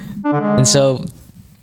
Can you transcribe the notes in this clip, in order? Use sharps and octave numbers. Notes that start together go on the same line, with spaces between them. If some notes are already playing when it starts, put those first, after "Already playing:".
D4
D3
G#3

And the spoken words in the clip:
and so